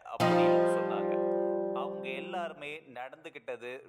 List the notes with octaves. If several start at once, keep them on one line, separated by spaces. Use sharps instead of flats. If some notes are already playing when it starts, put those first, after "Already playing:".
F3 G3 D#4